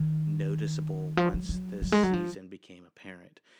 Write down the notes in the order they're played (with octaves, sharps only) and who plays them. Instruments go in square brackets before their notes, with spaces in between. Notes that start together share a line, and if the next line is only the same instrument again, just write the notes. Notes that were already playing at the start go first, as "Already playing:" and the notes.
Already playing: [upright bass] D#3
F3
F#3
F#3
F#3
G#3
F#3
F3